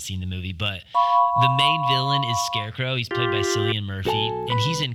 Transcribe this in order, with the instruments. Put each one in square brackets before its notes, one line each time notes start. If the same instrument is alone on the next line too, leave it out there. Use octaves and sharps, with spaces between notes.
[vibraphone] F5 B5 C#6
[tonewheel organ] F4 G4
[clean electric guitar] B1 F#4 A4 G#5 A5
C2 B4 B5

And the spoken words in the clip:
seen the movie, but the main villain is Scarecrow. He's played by Cillian Murphy, and he's in